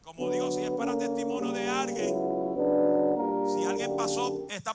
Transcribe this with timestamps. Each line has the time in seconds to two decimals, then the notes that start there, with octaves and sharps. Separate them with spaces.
0.17 D3 F#3 B3
0.76 D3 A#3 C#4
1.35 C#3 G3 A#3
1.95 C#2 C#3 F#3 B3 E4
2.55 C#3 F#3 B3 D4
3.14 A#2 G3 A#3 D4 A#4
3.74 F#2 D3 A#3 D4 G4